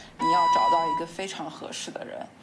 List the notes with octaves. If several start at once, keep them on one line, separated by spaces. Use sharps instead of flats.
B5